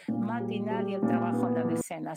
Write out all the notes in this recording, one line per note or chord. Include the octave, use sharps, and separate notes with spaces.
A#2
G3
G3
A#2
B3
E3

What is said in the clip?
matinal y el trabajo en la decena.